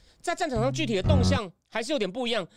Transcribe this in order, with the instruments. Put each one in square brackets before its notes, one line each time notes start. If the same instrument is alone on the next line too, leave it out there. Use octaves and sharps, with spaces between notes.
[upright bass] C3
[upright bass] D1 C3 [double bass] F#2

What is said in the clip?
在战场上具体的动向还是有点不一样。